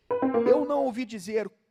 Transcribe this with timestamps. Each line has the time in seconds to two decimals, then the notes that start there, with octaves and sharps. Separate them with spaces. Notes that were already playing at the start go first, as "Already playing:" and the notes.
0.11 B4
0.22 C4
0.34 A#3
0.46 B3
0.58 B4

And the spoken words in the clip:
Eu não ouvi dizer,